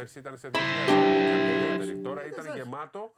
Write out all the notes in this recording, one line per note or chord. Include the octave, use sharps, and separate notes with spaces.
E4 C5 B5
F#3 D4 G4